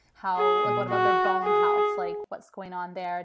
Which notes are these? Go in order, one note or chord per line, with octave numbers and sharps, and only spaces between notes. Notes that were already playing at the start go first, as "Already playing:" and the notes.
G#4
F#4
G#4